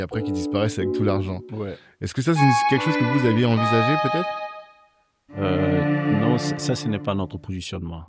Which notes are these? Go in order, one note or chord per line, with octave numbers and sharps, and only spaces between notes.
D4 A4 B4 F#5
A#3 D4 F#4 B4
G#5 C#6
D4 B4
D#5 G#5
D3 F3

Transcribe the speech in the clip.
après qui disparaissent avec tout l'argent. Ouais. Est-ce que ça c'est quelque chose que vous aviez envisagé peut-être? Euh, non, ça, ce n'est pas notre positionnement.